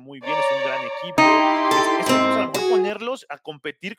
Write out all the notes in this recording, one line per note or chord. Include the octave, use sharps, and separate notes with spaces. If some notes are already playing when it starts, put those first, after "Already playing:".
C#5 D5 A#5
D#4 E4 G4 C6
A4
G#2 C4
F#4 G#4